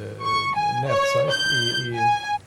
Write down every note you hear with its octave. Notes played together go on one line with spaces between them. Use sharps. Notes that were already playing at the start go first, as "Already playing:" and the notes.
C#6
G#5
C#5
G6
G#5